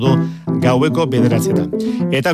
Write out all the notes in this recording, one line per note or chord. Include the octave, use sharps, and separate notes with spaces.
C3 E3
C3 E3
C3 E3
C3
B2
C3
B2 D3
C3 E3
G3
D3 F3
A3
B3
F3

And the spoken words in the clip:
du gaueko bederatzietan. Eta